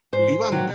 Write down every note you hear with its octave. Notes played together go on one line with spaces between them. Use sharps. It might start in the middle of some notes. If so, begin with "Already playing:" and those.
G#2 C5
D#3 F#3 A#3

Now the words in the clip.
y Iban también me